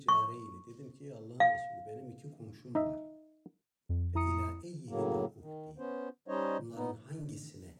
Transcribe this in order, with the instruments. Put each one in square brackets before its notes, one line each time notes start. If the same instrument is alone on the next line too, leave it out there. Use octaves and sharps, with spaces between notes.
[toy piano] C#6
F5
[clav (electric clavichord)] D#4 D#5 E5
[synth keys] F2
F2 E4 A#5 D#6 C#7
[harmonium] A2 C#3 F#3 A#3
D#3
B3 C#4 C5
G3 C#4 D#4 C5 C#5 D#5
B3 D#4